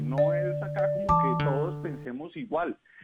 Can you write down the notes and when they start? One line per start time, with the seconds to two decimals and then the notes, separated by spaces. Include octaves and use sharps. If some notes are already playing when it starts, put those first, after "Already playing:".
Already playing: D3
0.18 D5
0.79 D5
1.09 E3 A5 D6
1.39 D3